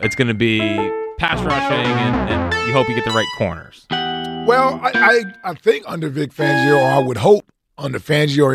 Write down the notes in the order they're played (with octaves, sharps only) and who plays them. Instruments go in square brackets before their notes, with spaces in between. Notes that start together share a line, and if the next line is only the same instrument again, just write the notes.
[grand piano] C7
E4
A4
[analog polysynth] B1
C#4
D3
B2
C2
F2
A4
B5
[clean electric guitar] E2 G4 F#5
[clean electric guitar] A#3 B3 F4 [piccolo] G6
[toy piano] E4 D5 [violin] G#5 [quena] G#6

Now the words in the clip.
It's going to be pass rushing, and and you hope you get the right corners. Well, I, I, I think under Vic Fangio, or I would hope under Fangio or